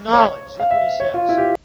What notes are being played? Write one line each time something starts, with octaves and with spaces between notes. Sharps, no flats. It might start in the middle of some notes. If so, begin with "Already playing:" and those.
C#5
F5
E5
C#5
F4
E4
G4